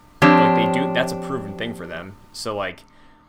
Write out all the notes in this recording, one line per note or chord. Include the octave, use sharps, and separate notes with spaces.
F3 C4 D4 G4 C#5